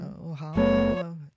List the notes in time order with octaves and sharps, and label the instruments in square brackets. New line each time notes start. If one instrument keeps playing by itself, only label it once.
[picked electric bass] F#1 A3 B3 [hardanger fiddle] C#5